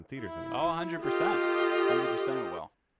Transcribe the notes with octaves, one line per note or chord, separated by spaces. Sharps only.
E4
F4 G4 A4 D#5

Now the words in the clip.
in theaters anymore. Oh, 100%. 100% it will.